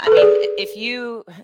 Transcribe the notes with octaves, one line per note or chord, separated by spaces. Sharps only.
A4
B4
D5
G#4